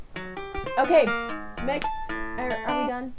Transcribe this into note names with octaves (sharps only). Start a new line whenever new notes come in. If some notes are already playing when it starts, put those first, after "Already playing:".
F#3
G4
G4
C5
B3
A#3
G#2
F2
A5
A2
A3
D4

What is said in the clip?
Okay, next. Are, are we done?